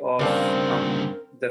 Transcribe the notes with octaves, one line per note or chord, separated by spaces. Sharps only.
G2 C#3 C4 A#4 D5 F5 A5